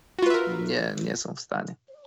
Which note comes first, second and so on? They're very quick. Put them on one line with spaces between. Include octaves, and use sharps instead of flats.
F#4 F4 B4 E5 A#4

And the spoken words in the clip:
nie, nie są w stanie.